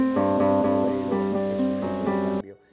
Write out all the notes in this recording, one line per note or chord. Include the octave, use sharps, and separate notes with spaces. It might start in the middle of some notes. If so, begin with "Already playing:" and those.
Already playing: C4
G2
G2
G2
G2
G3
G3
C4
F#2
G3